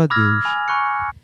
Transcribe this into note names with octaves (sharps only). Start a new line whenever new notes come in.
B5 D6 E6 F6 G#6 A#6
G#5 B5
G#5 B5 C#6 F#6 C#7